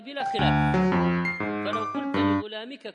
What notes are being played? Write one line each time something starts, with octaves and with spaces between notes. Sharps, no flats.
G5
D2
F#3
F2
C7
G#2
D6
C#4
G2